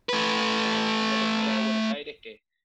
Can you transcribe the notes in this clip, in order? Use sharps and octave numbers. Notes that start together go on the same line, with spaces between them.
A3 B4